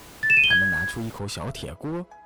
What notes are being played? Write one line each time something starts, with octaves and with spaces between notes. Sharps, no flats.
A6
E7
D#7
G7
G#6